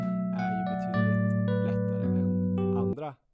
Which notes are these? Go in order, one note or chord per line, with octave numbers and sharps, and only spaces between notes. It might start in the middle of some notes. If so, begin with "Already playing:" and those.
Already playing: B2 F#3 A3 E5
F#5
D5
A2 F#3 A3 D5
B4
G2 F#3 B3
G4